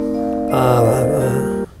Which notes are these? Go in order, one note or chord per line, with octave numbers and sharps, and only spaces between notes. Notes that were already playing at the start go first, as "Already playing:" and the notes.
Already playing: A3 C4 D#4 A#4 D5
D5 F5
C5 D#5
A4 C5
G3 A#3 F4 G4 A#4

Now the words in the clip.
a, a,